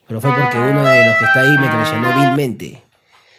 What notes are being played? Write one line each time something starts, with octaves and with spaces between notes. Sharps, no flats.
B3
G#3
E5
G5
D#3
F4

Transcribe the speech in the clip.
Pero fue porque uno de los que está ahí me traicionó vilmente.